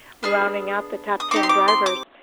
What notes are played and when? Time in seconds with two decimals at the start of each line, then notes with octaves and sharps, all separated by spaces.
0.23 B3 D4 G#4 F6
1.20 D#6
1.31 C4 D#4 G4 D6
1.43 C6
1.49 D6
1.68 C6
1.86 D6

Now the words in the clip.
rounding out the top 10 drivers